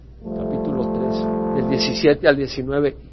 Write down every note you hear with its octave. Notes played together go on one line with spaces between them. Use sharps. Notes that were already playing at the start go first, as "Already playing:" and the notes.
F3 G3 A3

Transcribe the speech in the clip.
capítulo 3, del 17 al 19,